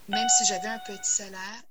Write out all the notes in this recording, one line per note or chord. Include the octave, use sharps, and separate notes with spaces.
F#5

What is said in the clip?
même si j'avais un petit salaire.